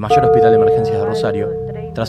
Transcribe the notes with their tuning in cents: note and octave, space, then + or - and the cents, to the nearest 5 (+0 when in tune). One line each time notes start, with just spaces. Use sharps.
A4 +25 F5 +45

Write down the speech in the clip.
mayor hospital de emergencias de Rosario, tras